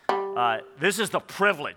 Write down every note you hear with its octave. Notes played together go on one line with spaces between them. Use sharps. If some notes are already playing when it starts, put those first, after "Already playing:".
G3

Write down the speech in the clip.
Uh, this is the privilege.